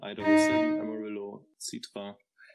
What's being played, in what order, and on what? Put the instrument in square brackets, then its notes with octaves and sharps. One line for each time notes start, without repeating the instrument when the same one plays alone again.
[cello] D#4